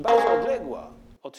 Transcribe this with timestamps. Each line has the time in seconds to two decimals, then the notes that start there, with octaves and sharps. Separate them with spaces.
0.08 A#3
0.18 G#3
0.27 A#3